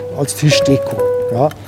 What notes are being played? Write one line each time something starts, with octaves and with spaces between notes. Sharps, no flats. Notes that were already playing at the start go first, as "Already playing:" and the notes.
Already playing: B4
C#5
B4